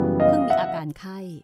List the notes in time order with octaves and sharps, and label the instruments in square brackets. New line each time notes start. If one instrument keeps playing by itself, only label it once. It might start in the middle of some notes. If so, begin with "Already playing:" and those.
Already playing: [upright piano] F#2 C#3 E3 G3 B3
D#5 F5
E5 F#5